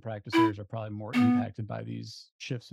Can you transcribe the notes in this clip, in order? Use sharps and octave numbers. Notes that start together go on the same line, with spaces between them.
E4
B3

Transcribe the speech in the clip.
practice areas are probably more impacted by these shifts